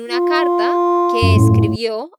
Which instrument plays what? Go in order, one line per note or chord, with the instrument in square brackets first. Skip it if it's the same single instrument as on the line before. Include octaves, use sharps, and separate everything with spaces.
[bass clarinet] F4
[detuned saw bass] F#2
A2